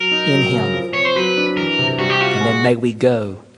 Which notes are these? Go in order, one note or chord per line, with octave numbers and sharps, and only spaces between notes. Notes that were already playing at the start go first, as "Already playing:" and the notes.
Already playing: F#3 A#4
D#4
F#3
C#3
F3
C4 C#5
C5
F#3 B4
D4
E3 A#4
C3
G3 F#4
G4
F4 F#4
G#3